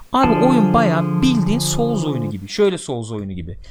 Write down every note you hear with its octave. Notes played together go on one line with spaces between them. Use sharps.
D3 F3 G#4 A5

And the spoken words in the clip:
Abi oyun bayağı bildiğin Souls oyunu gibi. Şöyle Souls oyunu gibi.